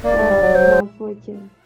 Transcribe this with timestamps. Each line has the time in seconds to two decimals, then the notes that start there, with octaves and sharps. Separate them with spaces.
0.04 A#3 D5
0.18 A3
0.29 G3
0.42 F#3
0.54 C5